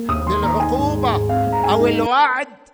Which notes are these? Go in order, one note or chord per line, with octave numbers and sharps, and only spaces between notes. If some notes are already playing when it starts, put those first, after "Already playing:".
Already playing: A#3
D#2 D#6
D#3 C6
D#2 A#5
D#4 G#5
G#2
G#3
G#2
C4 F5
G#2
A#5
G#3 G#5
D#4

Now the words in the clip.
بالعقوبة أو الوعد